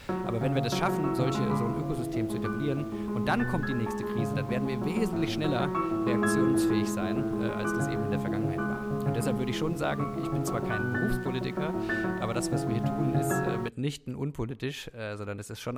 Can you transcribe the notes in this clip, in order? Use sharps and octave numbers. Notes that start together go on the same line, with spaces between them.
F#3
F#3
C#3
C#3
F#3
F#3
E3 C#6 E6
C#3
C#6 E6
G#3
C#3 B5 D6
E3
C#3
E3
A2
G#3
A2 D6 F#6
E3
A2
G#3
G#3
B2
B2 F#6 A6
G#3
E6 G#6
G#3
G#3 A5 C#6
G#3
C#3
C#3
G#3
G#3
F#3
F#3
A2
A2
F#3
F#3
E3 C#6 E6
A2
G#3
A2 E6 G#6
E3
A2
G#3
G#3
A2
A2
G#3
G#3
E3 D6 F#6
C#3
G#3
C#3
E3
C#3
G#3 D6 F#6
G#3
C#3
C#3
G#3
G#3
E3
C#3
G#3
D6
C#3 C#6 E6
E3
C#6 E6
C#3
F#3 C#6 E6
F#3
D6 F#6
B2
B2 F#6 A6
F#3
F#3
F#3
F#3
A2
A2 F#6 A6
F#3
F#3
E3
C#3
G#3
C#3
E3
C#3
F#3 E6 G#6
F#3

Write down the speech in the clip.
Aber wenn wir das schaffen, solche, so ein Ökosystem zu etablieren und dann kommt die nächste Krise, dann werden wir wesentlich schneller reaktionsfähig sein, äh, als das eben in der Vergangenheit war. Und deshalb würde ich schon sagen, ich bin zwar kein Berufspolitiker, aber das, was wir hier tun, ist äh, mitnichten unpolitisch, äh, sondern es ist schon